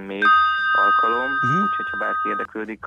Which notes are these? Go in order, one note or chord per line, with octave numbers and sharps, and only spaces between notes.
D#6 G6